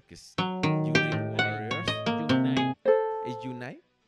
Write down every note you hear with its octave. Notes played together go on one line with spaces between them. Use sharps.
F#3
D#3
G4
A2
F#5
C#5
D#5
A#3
C3
G#4
A4 C5